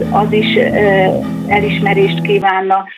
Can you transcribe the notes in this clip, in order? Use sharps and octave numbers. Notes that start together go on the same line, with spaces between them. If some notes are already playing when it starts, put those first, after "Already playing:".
Already playing: E2 B2 A3 D4
B2 A3 E4
E2 C3 G#3 D4
E2 C3 E3 G#3
E2 C3 F3 G#3
E3 B3 F4